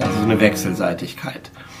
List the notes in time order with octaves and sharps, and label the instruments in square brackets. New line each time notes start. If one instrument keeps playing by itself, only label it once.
[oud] F#2 D#3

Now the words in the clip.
Also so eine Wechselseitigkeit.